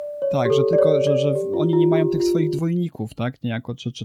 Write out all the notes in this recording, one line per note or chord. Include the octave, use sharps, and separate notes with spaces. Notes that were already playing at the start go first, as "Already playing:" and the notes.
Already playing: D5
C#5
G4
A4
D5
C#5
D5
G4
F4
F4
G4
F4